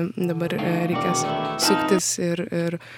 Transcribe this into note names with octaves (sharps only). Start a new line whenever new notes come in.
D3
G#2 A3 F5 G5
E1 B2 D#3 F#4 D5
A3 E4
F1 D#4 F4 B4 G#5 A5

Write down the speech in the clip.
dabar e, reikės suktis ir, ir